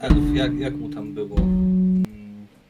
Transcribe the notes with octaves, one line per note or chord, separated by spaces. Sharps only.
D3
F#3